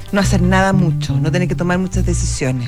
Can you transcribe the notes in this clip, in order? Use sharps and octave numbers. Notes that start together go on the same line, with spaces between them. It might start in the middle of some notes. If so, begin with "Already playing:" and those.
B1
D3
C#3
A#1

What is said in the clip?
No hacer nada mucho, no tener que tomar muchas decisiones.